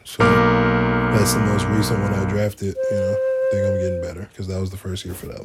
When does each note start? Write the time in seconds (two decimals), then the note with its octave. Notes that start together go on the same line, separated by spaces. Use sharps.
0.20 B1 A#3 A#4 D6 F6
2.76 C5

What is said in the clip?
So that's the most recent one I drafted. You know, I think I'm getting better because that was the first year for that